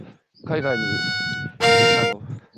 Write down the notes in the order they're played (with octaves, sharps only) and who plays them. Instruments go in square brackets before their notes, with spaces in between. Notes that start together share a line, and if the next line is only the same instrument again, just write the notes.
[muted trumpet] F#5
[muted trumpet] C4 [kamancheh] A#4 [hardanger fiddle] F5